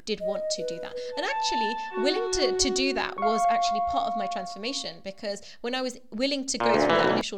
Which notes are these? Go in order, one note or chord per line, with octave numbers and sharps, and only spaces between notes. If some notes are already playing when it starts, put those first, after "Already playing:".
D#5
B4
A5
F#4
F5 C#6
A#2
D2
E3
B1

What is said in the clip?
did want to do that. And actually, willing to, to do that was actually part of my transformation because when I was willing to go through that initial